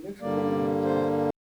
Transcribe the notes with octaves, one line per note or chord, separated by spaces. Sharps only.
G2 D3 G3 A#3 D5
C5